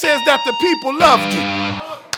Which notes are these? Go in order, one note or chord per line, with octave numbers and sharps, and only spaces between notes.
A#5
G2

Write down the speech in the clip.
says that the people loved him.